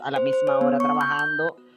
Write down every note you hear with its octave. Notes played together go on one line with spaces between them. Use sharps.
C5
C5
C#5
B3
C#6
G6
G6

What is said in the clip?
a la misma hora trabajando,